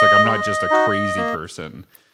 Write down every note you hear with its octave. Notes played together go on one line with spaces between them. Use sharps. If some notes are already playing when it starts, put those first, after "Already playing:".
Already playing: D#5
G#3
D#4 F#4
A#3